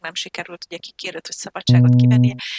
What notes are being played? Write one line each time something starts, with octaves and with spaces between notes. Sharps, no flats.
B2